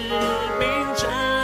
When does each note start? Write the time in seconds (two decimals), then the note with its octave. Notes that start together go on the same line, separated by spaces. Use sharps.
0.09 G#3 G#4
0.28 C#4 A4
0.46 G#3 G#4
0.64 C#4 G#4
0.83 G#3 C#5